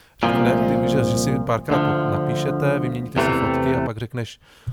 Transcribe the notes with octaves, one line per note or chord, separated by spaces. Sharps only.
C2 A#2 F3
D2 D3 F3
E2 C3 E3 A3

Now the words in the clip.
řekne, ty, že, že si párkrát napíšete, vyměníte si fotky a pak řekneš,